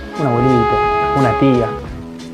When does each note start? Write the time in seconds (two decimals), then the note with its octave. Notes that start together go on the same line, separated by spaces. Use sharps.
0.18 G#4